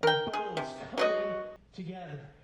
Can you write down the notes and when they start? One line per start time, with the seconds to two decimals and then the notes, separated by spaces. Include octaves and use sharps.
0.03 A#4 G5
0.33 G#4
0.57 C3
0.98 F#3 F#4 D#5